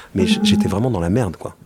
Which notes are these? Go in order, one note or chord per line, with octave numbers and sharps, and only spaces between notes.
A3
G3
G#3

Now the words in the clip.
mais j'étais vraiment dans la merde, quoi.